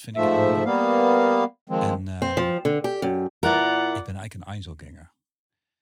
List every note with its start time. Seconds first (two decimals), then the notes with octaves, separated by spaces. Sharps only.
0.16 G#2 F3 A3 E5
0.66 G3 A#3 B3 F5
1.70 D#3 F3 G#3 C4
2.22 C4
2.37 F3
2.65 D3
2.84 G4
3.02 F#2
3.43 A#2 E4 A#4 D5 F#5